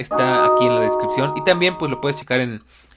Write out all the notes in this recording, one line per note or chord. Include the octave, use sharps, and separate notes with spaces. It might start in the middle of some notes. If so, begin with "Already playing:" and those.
D#4 F#4 G#4 D#5